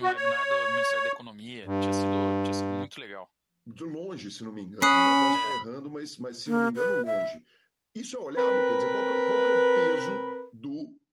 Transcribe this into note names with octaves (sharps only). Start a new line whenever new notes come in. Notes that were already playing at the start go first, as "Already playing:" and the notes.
F#4
C#5
G2
C#4 B5 D#6 F#6 C7
A#3
B4
E5
C4 A#4 B4